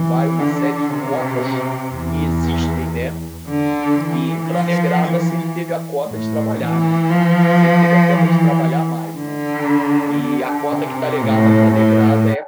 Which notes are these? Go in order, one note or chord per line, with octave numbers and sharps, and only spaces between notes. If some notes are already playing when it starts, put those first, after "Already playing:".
Already playing: E3
D3
C3
E2
D3
E3
F3
E3
A2
E3
F3
E3
D3
D3
C3
A2
A2